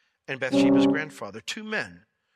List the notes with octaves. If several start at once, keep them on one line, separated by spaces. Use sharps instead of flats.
C3 G3 C#4